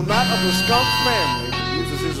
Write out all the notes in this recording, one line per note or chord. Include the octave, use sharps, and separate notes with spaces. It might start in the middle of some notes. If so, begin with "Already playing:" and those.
F#3 F6 G6
A5 B5
F#4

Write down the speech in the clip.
not of the skunk family, uses his